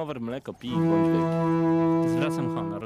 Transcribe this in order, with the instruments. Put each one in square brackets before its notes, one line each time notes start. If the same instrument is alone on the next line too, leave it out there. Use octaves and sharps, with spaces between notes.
[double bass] E3 E4